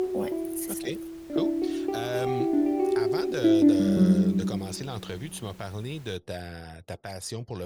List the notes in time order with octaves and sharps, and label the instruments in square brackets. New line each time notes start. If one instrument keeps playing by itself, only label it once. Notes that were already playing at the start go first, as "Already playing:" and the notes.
Already playing: [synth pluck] F#4
E4
D4
E4
F#4
G4
G4
F#4
E4
D4
G4
F#4
F#4
E4
D4
G3
F#3